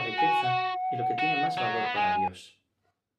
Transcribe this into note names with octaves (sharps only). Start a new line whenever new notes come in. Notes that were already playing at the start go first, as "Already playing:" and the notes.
Already playing: F#4
G#5
F#5
F#4
F#3
B3
G#3 G#5